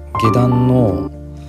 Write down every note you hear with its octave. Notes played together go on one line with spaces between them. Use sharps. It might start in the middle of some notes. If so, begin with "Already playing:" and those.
C6
F#2 D3 G3 D6
A5
F#2 D3 G3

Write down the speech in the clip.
下段の